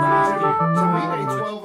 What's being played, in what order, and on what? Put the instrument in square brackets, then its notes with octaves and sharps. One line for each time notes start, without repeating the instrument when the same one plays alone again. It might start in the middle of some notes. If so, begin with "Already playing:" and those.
Already playing: [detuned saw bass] D3 [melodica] E4
[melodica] G4
D5
A4
[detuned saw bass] E3 [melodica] D5
[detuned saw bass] F3 [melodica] A4
[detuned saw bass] E3 [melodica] F4
[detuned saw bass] E3
[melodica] A4
[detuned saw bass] D3
[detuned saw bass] C3 [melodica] D5